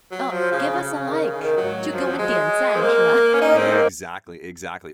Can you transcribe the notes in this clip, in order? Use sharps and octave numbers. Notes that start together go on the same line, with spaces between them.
F#3
F3
C#3
C#3
C#3
D#3
C#3
D#3
F#3
F3
F#3
G#3
C4
A#3
C#4
D#4
C4
A#3